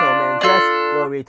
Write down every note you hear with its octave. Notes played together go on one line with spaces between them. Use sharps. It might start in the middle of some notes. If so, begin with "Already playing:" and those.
Already playing: D4 F4 D5
D4 F4 A4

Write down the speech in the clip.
how men dress. Y'all rate